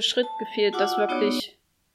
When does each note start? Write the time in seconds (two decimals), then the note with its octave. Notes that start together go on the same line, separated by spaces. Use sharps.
0.23 A5
0.73 F4 F#4 F#5 D6 E6
1.09 B3 D#4 F#4 C#5 D5 D6